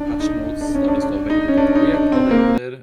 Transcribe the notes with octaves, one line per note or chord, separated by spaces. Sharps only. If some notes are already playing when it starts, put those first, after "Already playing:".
Already playing: D4
D#4
D4
C#4
D4
D4
D#4
C#4
D4
D#4
D4
C4
A#3